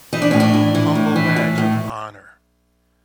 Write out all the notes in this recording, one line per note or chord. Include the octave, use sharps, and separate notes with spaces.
E3 D#4
D4
A2 C#4
D4
E3
E3
A2
E3
A2
A2